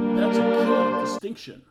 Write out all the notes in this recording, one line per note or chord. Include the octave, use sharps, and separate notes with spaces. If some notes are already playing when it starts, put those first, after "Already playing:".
Already playing: G3 A#3 D4
A#4
C5